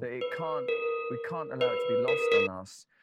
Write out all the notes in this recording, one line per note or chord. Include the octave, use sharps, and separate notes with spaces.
B4
A#4
B4
A#4
A#4